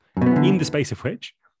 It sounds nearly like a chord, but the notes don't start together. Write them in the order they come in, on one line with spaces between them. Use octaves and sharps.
F#2 B2 B3 E3 D3